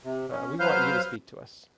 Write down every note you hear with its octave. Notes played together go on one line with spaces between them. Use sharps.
C3
C#4
F#3 B4 C5 F5 F6 G6